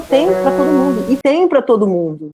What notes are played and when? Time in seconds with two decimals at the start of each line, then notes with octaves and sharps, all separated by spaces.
0.10 E3
0.27 F#3